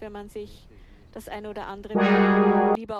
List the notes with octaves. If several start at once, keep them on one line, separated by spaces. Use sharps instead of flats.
G3 G#3 F#4 G#4 A#4